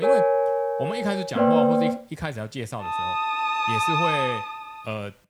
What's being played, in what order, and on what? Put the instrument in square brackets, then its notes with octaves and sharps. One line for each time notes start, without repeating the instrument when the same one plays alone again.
[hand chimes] A#4 C#5 G#5
A#3 B3 B4 C5 D5 G5
[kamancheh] A5 D#6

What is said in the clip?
因为我们一开始讲话或是一一开始要介绍的时候，也是会呃